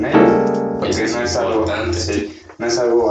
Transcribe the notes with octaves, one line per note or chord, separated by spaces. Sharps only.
C#3 G3 G#3 A#3 A4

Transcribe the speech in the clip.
en ello. Porque es no es algo. sí, no es algo